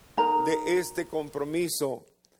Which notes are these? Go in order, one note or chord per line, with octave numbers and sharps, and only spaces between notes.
D#4 A#4 A#5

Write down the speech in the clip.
de este compromiso